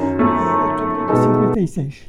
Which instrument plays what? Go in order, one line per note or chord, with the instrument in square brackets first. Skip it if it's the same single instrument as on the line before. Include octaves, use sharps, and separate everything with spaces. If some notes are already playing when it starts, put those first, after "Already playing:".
Already playing: [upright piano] F#2 D#3 F#3 C#4
[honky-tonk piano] A3
[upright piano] B2 G#3 D#4 A4